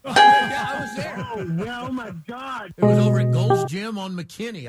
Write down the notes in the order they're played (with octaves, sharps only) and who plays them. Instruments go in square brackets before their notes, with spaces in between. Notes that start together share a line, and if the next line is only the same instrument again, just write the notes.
[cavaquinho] G#4 G5
[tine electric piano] B2 D#5 [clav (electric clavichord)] G#3
[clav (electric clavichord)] G4